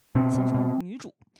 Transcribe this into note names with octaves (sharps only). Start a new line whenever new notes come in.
B2 C4
B2
B2